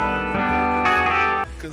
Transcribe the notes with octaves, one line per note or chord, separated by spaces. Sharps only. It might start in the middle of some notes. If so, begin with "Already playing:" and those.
Already playing: D#3 G3 B3 D4 A4 B4
G3 B3 D4
F#4 G#4
G#4
G4 A4